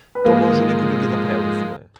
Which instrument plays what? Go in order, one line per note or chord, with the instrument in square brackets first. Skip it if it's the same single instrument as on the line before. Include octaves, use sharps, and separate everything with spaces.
[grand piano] B4
[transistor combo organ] G#2 F3 G#3 [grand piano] A#3 A#4